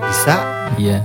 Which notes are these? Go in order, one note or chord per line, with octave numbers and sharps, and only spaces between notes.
G4 B4
C4 E5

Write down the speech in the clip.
bisa, Iya.